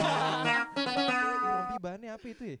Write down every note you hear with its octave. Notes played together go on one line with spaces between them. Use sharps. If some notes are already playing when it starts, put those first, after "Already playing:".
Already playing: D#3
A#3
C#4
B3
C#4
B3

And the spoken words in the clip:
Ih, rompi bahannya apa itu ya?